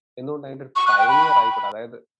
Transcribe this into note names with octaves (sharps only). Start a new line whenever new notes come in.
C#6
F#6
G5
B5